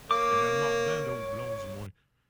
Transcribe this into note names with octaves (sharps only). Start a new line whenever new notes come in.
A#3 C#5 D6